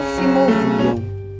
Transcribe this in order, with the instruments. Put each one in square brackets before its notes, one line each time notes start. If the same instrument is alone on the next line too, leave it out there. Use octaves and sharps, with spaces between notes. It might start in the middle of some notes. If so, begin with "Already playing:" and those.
Already playing: [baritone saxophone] C#3 [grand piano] C#4
[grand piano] F#3
A3
C#4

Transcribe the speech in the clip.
se moviam,